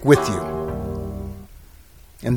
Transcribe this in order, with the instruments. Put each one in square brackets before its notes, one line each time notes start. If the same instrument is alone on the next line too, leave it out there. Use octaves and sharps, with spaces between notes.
[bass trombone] D#2 [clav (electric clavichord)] E4 F#4 G4 [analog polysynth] C#5 G#5 C6
[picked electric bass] C2 F#2 [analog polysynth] G3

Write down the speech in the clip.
with you. And